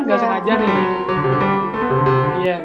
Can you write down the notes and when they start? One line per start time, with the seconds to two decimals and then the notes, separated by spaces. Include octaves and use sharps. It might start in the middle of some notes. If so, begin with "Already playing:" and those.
0.09 D6
0.26 C6
0.42 C6
0.51 B3
0.59 A3
0.67 G3
0.76 F#3
1.08 F#3 D6
1.16 D3
1.24 C3
1.32 D3
1.41 G3
1.73 A3 C6
1.81 B3
1.90 C3
1.98 D3
2.06 C3
2.23 D3